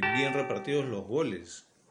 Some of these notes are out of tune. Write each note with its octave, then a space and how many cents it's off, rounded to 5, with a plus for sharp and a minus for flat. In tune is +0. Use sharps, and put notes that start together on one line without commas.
G4 -30 A5 +0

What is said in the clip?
bien repartidos los goles,